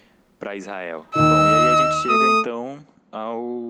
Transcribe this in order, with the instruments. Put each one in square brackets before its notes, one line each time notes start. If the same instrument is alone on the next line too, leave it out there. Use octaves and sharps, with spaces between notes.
[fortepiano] D#2 D#3 [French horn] D#5 [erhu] E6
[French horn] A3 [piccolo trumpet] D#6